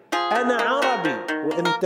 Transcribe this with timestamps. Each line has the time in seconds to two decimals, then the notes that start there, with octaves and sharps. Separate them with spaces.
0.12 F3 F4 G#4
0.35 C#3
0.59 A#3
0.82 C#3 F#4 A#4
1.05 F3
1.28 D#3
1.51 A#3
1.65 A#4